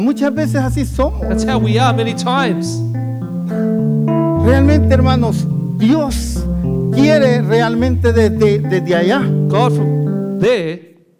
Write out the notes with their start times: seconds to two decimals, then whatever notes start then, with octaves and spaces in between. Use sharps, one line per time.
0.09 A3
0.37 A#2
0.65 C2
0.95 C2
1.22 A3
1.51 A#2
1.79 C4
2.09 F3
2.37 E4
2.66 A#2
2.94 C4
3.22 F3
3.51 A3
3.79 D3
4.08 E4
4.36 F2
4.64 A3
4.94 D3
5.23 F3
5.51 C3
5.80 A#3
6.08 C2
6.36 F3
6.64 C3
6.93 A3
7.21 D3
7.50 E4
7.79 F2
8.07 A3
8.36 D3
8.64 C4
8.94 G3
9.22 D3
9.51 D3
9.78 C4
10.07 G3